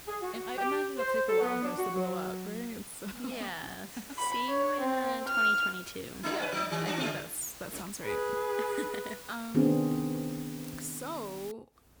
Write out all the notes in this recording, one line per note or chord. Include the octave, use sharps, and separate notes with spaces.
G#4
F#4
G4
C5
A4
B3
D4
F#4
F#3
B5
C#5
C4
F6
G3 D4 E4
C#4 B4
F3 D#4
D#3 G3
D#3 D4 F#4
C#3 G#3 F4
G#4 B4
D#3 B3 C4 D4 F#4 G#4